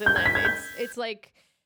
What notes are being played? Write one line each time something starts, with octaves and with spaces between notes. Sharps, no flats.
G6
G#6
B6
G#6
G6